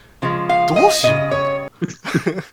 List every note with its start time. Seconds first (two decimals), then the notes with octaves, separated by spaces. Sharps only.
0.22 C#3 F3 G#3
0.49 F5
0.76 D#5
1.03 C#3 G3 D#5
1.31 C#5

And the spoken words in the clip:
どうしようかと